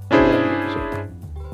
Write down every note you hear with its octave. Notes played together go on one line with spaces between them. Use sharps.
C#4 D4 E4 G#4 C5